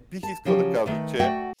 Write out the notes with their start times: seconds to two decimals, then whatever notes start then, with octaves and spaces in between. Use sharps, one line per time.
0.23 A5
0.45 C#3 F3 F#3 C#4 G4
0.86 D#3 A3 B4
1.20 A3 F#4 D5 F#5 G5